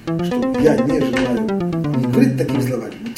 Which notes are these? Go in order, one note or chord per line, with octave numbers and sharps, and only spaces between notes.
E3
F3
B3
C4
B3
A3
C4
C4
C4
C4
B3
A3
G3
F3
E3
D3
C3
B2
C3
C3
B2